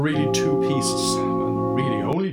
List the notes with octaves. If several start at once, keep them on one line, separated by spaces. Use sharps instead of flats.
A2 F3 A#3 C#4 G4
F#4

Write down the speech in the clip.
really two pieces, and really only